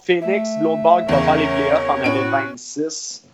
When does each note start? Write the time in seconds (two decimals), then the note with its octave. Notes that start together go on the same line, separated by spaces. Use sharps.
0.21 A3 E5
1.09 E2 C#3 C#4 A#4 C#5
2.04 A2 C#4 F#4 D7